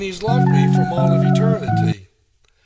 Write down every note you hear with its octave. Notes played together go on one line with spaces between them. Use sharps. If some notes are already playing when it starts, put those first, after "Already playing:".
C#3 F#3 F#5
A5
G#5
F#5
C#3 F#3 E5
F#5
E5
A2 E3 F#5